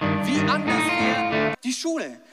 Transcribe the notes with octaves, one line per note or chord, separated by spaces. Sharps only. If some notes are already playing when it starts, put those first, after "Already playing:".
G2 D#3 D4
G2 D#3
A2 D#4
D#4
F4
A2
D3 A3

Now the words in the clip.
Wie anders wäre die Schule?